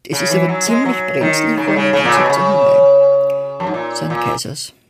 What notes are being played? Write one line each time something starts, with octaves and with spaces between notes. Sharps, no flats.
C#3
E3
F#3
G#3
F#3
D#3
C#3
D#3
C#3
C#3
A#2
B2
C#3
F#2
G#2
A#2
A#2